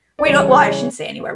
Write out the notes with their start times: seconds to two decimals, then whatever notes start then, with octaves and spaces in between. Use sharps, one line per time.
0.19 D5
0.25 C#3 E3 G3 C#5